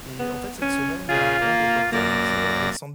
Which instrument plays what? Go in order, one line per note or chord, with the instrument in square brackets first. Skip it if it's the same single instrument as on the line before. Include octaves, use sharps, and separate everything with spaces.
[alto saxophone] B3
C#4
[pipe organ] C#3 G#4 [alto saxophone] F4
[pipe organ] A#3
[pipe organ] F#2 D5 A#6 [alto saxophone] A#3
[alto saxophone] A#3